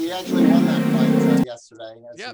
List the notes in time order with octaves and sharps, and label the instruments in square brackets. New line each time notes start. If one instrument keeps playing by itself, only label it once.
[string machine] D#3 F#3 A3 A#3 C4